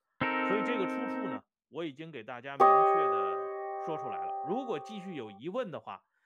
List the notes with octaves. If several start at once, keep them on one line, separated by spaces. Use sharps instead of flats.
C4 D#4 A4 A#4
G4 C5 C#5 D#5